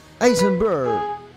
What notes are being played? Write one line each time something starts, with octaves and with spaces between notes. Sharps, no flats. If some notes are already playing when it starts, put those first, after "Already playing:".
B4
G#4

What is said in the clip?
Eisenberg,